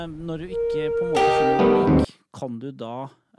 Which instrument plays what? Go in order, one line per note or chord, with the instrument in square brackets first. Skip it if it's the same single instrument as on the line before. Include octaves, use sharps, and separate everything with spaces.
[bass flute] A#4
[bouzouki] D#4 G4 A4
[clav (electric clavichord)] G3 A3 B3
[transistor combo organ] D#2 C4 [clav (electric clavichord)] G#2 [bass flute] F#3